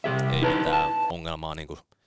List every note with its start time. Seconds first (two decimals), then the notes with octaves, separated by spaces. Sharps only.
0.04 C2 C#3 G4 E5
0.42 D#4 E4 B4 A5 A#5
0.73 A5